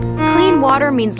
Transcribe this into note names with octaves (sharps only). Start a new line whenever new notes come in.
D#4